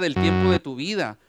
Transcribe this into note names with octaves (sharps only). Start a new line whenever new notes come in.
F#2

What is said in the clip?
del tiempo de tu vida.